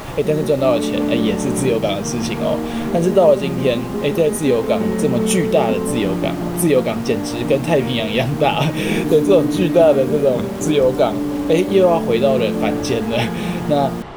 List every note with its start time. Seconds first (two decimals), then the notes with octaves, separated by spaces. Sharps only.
0.25 F#3
0.41 F#3
0.59 D4
0.76 A3
0.95 D4
1.12 F#3
1.29 D4
1.47 F#3
1.65 D#3
1.82 D#3
2.00 A#3
2.18 A#3
2.35 A#3
2.52 D#3
2.70 A#3
2.88 G3
3.05 G#3
3.23 G#3
3.41 F3
3.57 C4
3.76 C4
3.94 G#3
4.11 G#3
4.28 G#3
4.46 C4
4.64 A3
4.80 F#3
4.99 F#3
5.16 A3
5.33 A3
5.51 F#3
5.68 C4
5.87 D4
6.04 F3
6.22 C#3
6.39 F3
6.57 F3
6.75 A#3
6.91 A#3
7.09 D4
7.27 A#3
7.45 D#3
7.62 D#3
7.79 A#3
7.97 D#3
8.14 A#3
8.32 D#3
8.51 D#3
8.68 D#4
8.86 A#3
9.03 D3
9.20 D3
9.37 D#4
9.55 D#4
9.73 D#4
9.91 A#3
10.08 G3
10.26 C#4
10.43 G3
10.61 D3
10.79 D3
10.97 C#4
11.14 D3
11.31 C#4
11.48 D4
11.67 A2
11.83 A3
12.02 F3
12.20 A3
12.37 F3
12.54 D4
12.72 A2
12.90 A#3
13.07 G#4
13.24 F3
13.43 F3
13.60 A#3
13.77 F3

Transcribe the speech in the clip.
哎，但是赚到了钱，哎也是自由港的事情哦。但是到了今天，哎，在自由港这么巨大的自由港，自由港简直跟太平洋一样大。对，这种巨大的这种自由港，哎，又要回到了凡间了。那。